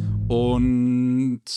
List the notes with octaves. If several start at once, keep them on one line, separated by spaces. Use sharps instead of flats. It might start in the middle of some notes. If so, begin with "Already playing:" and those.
Already playing: G#2 E3
G#1
G#1
G#1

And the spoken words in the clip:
Und